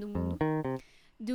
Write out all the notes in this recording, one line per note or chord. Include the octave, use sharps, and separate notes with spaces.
F2
D#3
C3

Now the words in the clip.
do Mundo, de